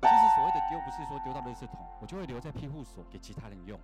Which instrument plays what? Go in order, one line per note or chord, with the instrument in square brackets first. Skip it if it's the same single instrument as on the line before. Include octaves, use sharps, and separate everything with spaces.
[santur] F#5 G5 A5 A#5